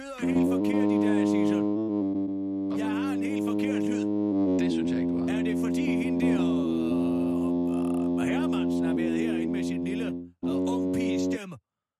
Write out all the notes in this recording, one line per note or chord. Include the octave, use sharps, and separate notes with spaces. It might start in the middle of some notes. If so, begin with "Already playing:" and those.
F2
F2
F#2
G#2
G#2
A2
G#2
G2
G2
G2
G#2
G2
F#2
F2
E2
F2
F2
F2
F2
F2
E2
F2
E2
F2
F2
F#2